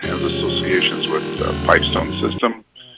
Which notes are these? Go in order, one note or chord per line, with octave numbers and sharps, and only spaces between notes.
E2 C3 F3 G#3 C#4 F4 G4
D#3 G3 A#3 F4 G4
F4 G4
D#2 C#3 F#3 A3 E4 F#4
F#2 D#3 F#3